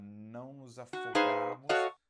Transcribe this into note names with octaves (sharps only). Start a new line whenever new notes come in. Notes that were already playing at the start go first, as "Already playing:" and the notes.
F#4
D#4 G#4 B4 C5 F5
F#4 A4 C#5 D#5 F5